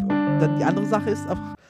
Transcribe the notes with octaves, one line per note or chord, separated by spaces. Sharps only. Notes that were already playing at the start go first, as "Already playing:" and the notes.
Already playing: G3
D4
D3
C4
G2
G#3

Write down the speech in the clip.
Und dann die andere Sache ist einfach